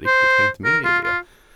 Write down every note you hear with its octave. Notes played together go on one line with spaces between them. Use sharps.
C5
A#4
F4
F4